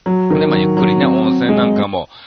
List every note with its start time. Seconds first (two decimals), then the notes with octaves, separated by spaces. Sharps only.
0.06 F#3
0.30 D#3
0.53 F#3
0.77 F#3
1.01 C4
1.25 C4
1.49 G#3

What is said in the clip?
で、まあ、ゆっくりね、温泉なんかも、